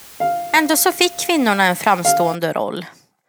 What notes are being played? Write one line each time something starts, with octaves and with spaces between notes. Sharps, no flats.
F5
F5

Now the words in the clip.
Ändå så fick kvinnorna en framstående roll.